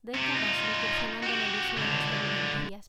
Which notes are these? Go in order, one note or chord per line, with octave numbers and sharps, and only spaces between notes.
C3
D#4 F4
F#4 G4
C#2 D3